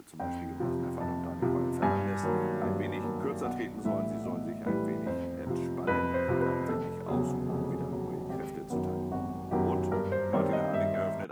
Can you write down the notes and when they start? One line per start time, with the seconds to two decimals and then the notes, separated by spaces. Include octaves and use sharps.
0.20 F2 G5
0.60 C3 F3
1.01 F2 A5
1.42 C3 F3
1.82 G2 G#5
2.23 D#3 F#3 A#3
2.63 G2
3.04 D#3 F#3 A#3
3.44 B1 F#5
3.84 A2 E3 G3 E5
4.25 B1 D#5
4.66 A2 E3 G3 B4
5.06 F2 C5
5.47 C3 F3
5.87 F2 B4
6.14 C5
6.28 C3 F3
6.41 B4
6.68 F1 A4
7.08 E2 C#3 F#3 G#4
7.49 F1
7.89 E2 C#3 F#3
8.30 G#1 G4
8.70 F#2 D#3 F#3 B3
9.12 G#1 F#4
9.51 F#2 D#3 F#3 B3 G4
9.92 G2 A#4
10.12 C5
10.33 D#3 G3 C4 C#5
10.53 D#5
10.73 G2 E5
10.94 E5